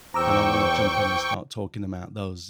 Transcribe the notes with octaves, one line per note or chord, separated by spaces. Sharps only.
E2 C5 G5 A#5 C#6 D6 E6